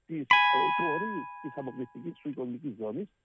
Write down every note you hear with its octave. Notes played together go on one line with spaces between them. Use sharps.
G#5 B5